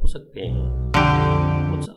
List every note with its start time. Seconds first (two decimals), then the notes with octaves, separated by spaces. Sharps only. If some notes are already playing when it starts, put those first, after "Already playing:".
0.44 B1
0.94 F2 D3 G4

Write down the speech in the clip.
हो सकते हैं। कुछ